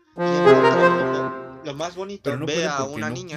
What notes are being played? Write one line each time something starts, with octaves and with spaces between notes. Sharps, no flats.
F3
C3 G#4
A#4
F3
C5
C3